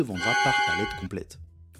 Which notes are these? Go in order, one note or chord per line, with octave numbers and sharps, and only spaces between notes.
G4 G#5 C#6 F#6 G6 C7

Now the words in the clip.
vendra par palette complète.